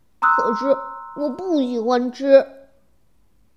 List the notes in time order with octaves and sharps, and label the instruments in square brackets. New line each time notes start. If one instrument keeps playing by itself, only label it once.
[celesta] A#5 C6 D#6 E6 F#6